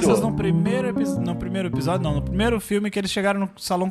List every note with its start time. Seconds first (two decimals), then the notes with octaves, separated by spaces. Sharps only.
0.05 G3
0.20 D2
0.42 E3
0.66 G3
0.96 C#4
1.16 A#2
1.73 C3
1.89 C3
2.06 C2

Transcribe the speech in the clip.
crianças no primeiro, no primeiro episódio, não, no primeiro filme que eles chegaram no salão